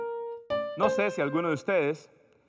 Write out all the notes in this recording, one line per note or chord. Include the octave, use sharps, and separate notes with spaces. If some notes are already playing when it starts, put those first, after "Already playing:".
Already playing: A#4
D5
C5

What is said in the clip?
No sé si alguno de ustedes